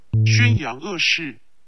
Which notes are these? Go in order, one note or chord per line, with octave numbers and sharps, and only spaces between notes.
A2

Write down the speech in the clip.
宣扬恶事。